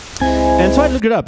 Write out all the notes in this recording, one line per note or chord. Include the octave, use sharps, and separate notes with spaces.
C#2 G#3 C4 E4 C5 G#5